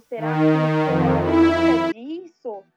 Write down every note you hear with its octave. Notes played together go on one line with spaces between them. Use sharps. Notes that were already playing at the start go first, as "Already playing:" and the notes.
D#3
F2
E4